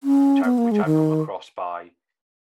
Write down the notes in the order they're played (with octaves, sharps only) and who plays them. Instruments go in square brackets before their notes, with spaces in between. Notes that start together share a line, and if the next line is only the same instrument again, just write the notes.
[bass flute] C#4
B3
A#3
G#3
D#3